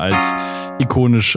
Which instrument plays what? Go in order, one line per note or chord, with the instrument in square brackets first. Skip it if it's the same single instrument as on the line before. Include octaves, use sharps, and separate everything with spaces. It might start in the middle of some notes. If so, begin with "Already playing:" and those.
[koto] F#3 C#4 F4 D#5